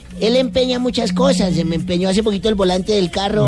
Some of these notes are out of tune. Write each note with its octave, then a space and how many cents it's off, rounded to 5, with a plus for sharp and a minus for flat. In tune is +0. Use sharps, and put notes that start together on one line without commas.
F#3 -40
F#3 -35